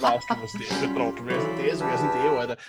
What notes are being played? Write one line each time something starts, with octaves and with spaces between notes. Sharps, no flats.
B5
F#2 G3 C#4 F4
C#3 E3 F#3 A4 C5 D5 B5
G#4
E2 G4 B4 A5 E6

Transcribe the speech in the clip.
Was der für Trottel? Wer sind das? Wer sind die, Alter?